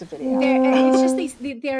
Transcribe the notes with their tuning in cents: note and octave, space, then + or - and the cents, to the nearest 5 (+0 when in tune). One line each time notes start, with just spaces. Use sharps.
C4 -10